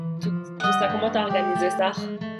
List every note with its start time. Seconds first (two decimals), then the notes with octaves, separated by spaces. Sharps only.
0.60 D#5 F#5
0.79 G2
1.28 G4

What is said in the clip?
tout, ça? Comment tu as organisé ça?